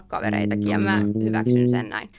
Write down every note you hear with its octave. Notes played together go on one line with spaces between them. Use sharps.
G#2
A2
B2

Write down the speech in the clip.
kavereitakin ja Totta mä kai. hyväksyn sen näin.